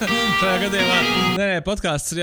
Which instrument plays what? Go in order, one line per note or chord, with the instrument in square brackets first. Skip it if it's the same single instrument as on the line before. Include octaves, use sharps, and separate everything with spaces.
[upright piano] A#3 [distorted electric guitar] G4
[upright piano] A#3
[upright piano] B2 [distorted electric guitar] A#4
[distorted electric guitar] G4
G#4
[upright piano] F#3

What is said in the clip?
Šajā gadījumā nē, podkāsts ir.